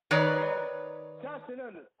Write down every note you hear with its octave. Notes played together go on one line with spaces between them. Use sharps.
D#3 D#4 B4 C#5 D5